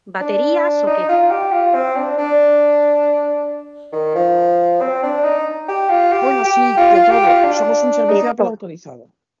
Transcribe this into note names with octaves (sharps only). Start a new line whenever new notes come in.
D4
D#4
F4
G4
F4
C4
D4
D4
D#3
F3
C4
D4
D#4
G4
F4
G4
G4
F4
F4
G4
F4
D4
D#4